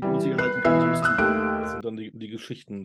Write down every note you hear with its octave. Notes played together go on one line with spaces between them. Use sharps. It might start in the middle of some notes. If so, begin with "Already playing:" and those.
E3 G3
B4 F#6 C7
B2 E3 B3 E5 E6 C7
D#6 E6 F#6
D#2 A3 G4 F#6 D7